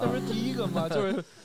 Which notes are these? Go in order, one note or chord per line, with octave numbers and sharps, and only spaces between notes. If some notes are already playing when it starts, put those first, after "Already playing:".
C#3 G3 F#4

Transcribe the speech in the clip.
就那不是第一个吗，就是